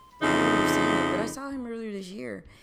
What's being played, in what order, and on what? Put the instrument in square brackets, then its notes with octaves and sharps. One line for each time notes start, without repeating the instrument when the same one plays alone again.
[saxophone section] F2 C#3 E3 D#4